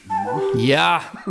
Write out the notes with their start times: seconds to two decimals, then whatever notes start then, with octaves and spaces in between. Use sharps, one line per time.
0.10 A5
0.18 G5
0.26 B4
0.35 G4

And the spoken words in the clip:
Na? Ja,